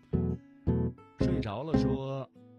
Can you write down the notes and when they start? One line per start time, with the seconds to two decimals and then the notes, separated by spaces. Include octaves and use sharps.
0.13 E2 B2 F#3 A3
0.67 E2 B2 F#3 A3
1.20 C#2 B2 G#3 C4
1.74 C#2 B2 G#3 C4